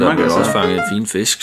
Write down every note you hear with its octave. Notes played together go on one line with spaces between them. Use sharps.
B3
C#3
D#5
G#4
F5